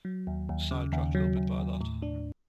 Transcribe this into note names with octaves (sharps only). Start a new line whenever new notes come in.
F#3
D#2
D#2
C#3
D#2
F#3
D#2
D#2
A2
D4